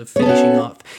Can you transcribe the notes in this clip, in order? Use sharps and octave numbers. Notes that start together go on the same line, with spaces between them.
B3 C#4 F#4 A4 C#5